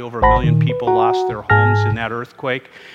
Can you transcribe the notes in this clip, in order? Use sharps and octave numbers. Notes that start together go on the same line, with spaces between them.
G#1 C5 F#5 A5 B5 A#6
A#2 D#3
B4
F#4 F#5 A#5
G#2 G#4 G#5 A5 F6 A#6